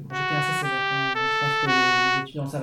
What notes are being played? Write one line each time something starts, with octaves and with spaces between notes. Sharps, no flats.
F#4
G4
A4
F#4